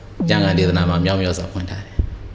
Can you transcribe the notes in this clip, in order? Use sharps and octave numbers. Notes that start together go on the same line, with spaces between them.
E3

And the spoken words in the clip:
ကျမ်းဂန်ဒေသနာမှာမြောက်မြောက်စွာဖွင့်ထားတယ်။